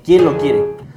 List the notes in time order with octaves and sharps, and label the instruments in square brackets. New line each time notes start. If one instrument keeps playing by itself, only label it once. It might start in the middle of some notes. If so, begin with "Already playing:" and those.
[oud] F2 C#3 G#4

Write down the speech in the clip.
¿Quién lo quiere?